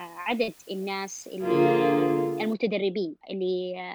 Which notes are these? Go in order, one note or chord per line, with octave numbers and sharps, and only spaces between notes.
D3 A#3 F4 G#4